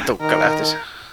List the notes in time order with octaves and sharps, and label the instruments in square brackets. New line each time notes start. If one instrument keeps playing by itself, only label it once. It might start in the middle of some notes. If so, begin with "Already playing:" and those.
[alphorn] D#3 [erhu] A#4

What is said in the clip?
tukka lähtisi?